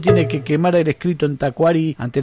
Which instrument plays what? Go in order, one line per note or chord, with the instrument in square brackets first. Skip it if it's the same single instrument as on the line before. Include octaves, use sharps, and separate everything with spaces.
[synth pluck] A#2 G#4 E5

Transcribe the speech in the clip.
tiene que quemar el escrito en Tacuarí ante